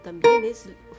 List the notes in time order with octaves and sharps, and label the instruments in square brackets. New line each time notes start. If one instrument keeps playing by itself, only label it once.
[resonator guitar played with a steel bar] A#4